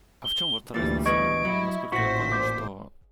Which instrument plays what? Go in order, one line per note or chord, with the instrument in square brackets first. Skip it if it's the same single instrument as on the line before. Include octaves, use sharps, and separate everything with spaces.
[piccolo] G7
[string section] D2 G3 [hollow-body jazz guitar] A#2 E3 [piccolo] A6
[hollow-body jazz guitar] E3 B3 [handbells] D#5 C#6 G#6 [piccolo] D7
[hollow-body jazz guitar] F#3 [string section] E4
[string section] A1 A#2 C5 [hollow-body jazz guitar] E4 F#4 [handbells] C#6 A#6 [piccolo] B6
[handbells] D6 G6